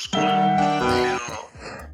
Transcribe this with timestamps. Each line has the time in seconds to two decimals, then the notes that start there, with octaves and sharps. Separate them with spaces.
0.13 D#3 G3 E5 F#5 G7
0.58 D4 G5
0.80 B2